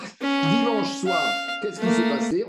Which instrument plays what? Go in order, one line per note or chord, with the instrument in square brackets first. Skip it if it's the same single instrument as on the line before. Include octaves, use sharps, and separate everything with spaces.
[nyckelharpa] C#4
F5
A3 A#3